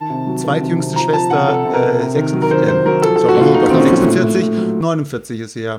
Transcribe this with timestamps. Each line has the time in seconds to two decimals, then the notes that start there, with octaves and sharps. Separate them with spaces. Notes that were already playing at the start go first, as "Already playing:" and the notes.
Already playing: D#3 A5
0.10 C3
0.27 F#3
0.44 D#3
0.61 C3
0.79 C3
0.96 F3 A#5
1.13 F3 A5
1.30 C3 F#5
1.47 C3 A4
1.65 C3
1.74 A#4
1.83 C3
1.99 C3
2.16 D#3
2.34 F#3
2.42 A#4
2.51 D#3 C5
2.68 D#3 C5
2.86 F#3 A#4
3.02 F3 A4
3.16 F3 A4
3.28 F#4
3.37 A#2 F4
3.54 A#2 D#4
3.70 A#2 C4
3.80 C#4
3.88 F3
4.05 A2
4.23 A2
4.41 A2
4.57 F#3